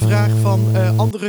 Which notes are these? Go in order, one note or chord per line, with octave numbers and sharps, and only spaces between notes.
A2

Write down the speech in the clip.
vraag van eh, andere